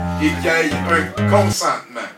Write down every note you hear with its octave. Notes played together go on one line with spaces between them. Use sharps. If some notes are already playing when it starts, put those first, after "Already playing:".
Already playing: F2
F#2
G#2